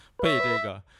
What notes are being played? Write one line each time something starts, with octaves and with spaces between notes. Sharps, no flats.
B4
C#5 E5
B4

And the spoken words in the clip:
被这个